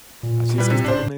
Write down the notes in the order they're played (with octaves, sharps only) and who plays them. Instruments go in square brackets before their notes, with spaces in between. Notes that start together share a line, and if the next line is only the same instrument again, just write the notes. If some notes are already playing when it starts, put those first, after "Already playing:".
[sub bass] A#2
[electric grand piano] G3 E4 B4
C3
[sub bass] A2 [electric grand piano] D4 C5